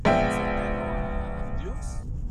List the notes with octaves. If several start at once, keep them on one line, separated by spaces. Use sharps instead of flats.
A#1 G#3 B3 E5 G5